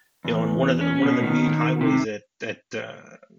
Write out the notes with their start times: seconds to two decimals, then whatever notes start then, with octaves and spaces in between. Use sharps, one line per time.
0.25 E2
0.81 C#4
1.03 B2
1.23 D#3
1.81 C3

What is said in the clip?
you know on one of the one of the main highways at at uh,